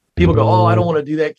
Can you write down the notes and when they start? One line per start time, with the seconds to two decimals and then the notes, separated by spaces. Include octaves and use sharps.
0.17 E2
0.26 F2
0.34 A2